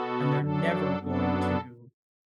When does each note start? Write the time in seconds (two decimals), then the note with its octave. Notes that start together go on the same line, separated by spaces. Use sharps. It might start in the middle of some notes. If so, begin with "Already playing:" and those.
Already playing: B2 B3 F#4 A4
0.39 F#2 F#3 D4 A4
1.00 F#2 F#3 B3 D4 A4